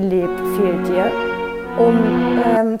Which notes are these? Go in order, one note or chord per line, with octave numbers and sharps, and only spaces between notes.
F#3 A#3 C#4 F#4
A#4
F3 B3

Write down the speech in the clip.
lebt, fehlt dir, um ähm,